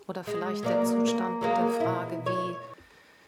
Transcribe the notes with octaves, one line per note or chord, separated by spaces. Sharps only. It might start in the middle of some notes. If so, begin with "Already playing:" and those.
G#3
F#3 A#3 D5
A#3
F#3 G#3 A#3
B2 E4
C#5